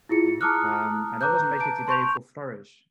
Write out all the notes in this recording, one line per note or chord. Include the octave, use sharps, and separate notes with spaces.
E4 F4 G#4 C#7
A5 A#5 D6 D#6 F6 F#6
B4 A#5 D6 F#6 G6
A5 D7
C6 C#6 G6 F7